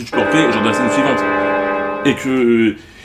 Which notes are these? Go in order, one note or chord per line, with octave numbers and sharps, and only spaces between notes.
E3 G3 G#3 D4 C5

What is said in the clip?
que tu peux recréer genre dans la scène suivante. Et que.